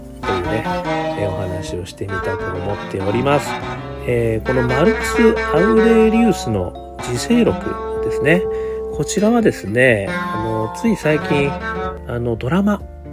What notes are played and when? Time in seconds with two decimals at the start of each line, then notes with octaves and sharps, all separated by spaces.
0.23 A#2
0.44 D#3
0.64 F3
0.85 D#3
2.08 A3
2.23 A#3
2.39 A3
2.55 C3
2.69 A2
3.00 F#2
3.26 A#2
3.31 A2
3.46 A#2
3.62 A#2
3.77 C#3
4.45 A3
4.54 A#3
4.69 A3
4.85 A3
4.93 A#3
5.00 A3
5.14 A#3
5.36 A3
5.56 A3
5.77 F#3
6.99 A#2
7.15 C#3
7.30 D#3
7.46 F3
7.61 A3
10.07 F3
11.03 A#3
11.12 A3
11.21 F#3
11.29 F3
11.44 F3
11.60 A3
11.75 F#3